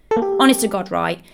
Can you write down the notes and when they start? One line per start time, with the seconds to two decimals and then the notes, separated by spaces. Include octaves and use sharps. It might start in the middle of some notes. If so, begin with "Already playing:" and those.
0.11 A4
0.17 A#3
0.22 G4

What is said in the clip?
Honest to God, right?